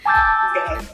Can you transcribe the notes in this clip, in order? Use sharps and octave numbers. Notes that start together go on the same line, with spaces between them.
G#5 A5 D6 E6 G6 A6